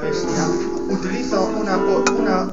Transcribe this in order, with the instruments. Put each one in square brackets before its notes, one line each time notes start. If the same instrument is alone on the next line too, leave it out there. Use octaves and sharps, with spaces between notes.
[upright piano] G3 [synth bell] A4
[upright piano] F3
[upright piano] E3 [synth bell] C4
[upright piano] E3
[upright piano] G3 [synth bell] F4
[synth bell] C4
B4
C4
[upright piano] A3 [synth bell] E4
[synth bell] C4
[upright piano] G3 [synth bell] A4
[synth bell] B3
[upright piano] A3 [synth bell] D4
[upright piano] G3